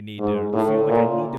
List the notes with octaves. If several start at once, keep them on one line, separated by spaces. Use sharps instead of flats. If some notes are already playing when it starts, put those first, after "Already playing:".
G#2
A2
A#2